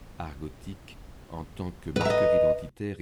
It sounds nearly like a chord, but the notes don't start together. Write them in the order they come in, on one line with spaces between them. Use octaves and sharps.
B4 A#5 E5 D#5